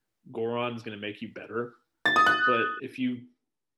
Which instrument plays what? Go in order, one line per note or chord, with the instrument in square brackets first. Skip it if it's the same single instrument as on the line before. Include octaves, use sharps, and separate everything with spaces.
[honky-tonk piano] A6
D#6
F#6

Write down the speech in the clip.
Goran's going to make you better. But if you